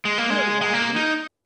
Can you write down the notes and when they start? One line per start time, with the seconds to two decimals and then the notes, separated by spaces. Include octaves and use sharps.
0.05 G#3
0.18 A#3
0.30 G#3
0.61 G#3
0.73 A#3
0.96 D#4